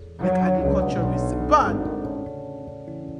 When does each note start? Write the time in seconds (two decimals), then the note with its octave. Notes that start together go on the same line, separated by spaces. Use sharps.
0.20 F#3
0.62 C#2
0.93 B1
1.63 G#1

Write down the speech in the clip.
like agriculturists, but